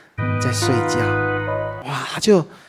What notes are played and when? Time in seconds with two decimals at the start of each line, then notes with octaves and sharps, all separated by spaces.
0.18 G#2 D#3 B3 B4 D#5 G5
0.62 D#4 F4 B4 F#5
0.94 G#1
1.47 C#5 D#5 B5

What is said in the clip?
在睡觉。哇，他就